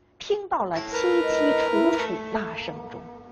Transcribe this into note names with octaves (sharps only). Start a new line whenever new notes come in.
A#4 B4 A#5
D#5
E4